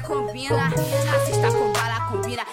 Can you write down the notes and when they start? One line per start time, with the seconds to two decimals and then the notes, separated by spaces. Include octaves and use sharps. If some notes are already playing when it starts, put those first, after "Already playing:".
Already playing: B2
0.10 G#4
0.50 A#2 A#4
0.60 E3
0.68 D#3
0.72 B4
0.75 C#3
0.84 B2
0.91 A#2 C#5
1.13 C#5
1.32 A#2 G#4
1.44 A#4
1.53 B2 G#4
1.74 A#2
1.93 G#2
2.14 G4